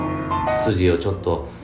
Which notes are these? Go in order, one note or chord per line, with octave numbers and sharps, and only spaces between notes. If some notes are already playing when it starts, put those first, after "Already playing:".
Already playing: F#1 F2 D#3 A#5 C#6
A5 C6
D#5 F#5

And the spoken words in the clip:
筋をちょっと